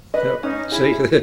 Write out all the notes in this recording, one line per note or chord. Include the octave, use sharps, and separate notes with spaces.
B4 D#5
C#4 D#4
E4 G#4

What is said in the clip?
Yep. See,